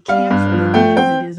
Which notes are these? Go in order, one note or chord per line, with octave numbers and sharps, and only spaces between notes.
G3 F5
G2
F3
A3 G5
C4 G5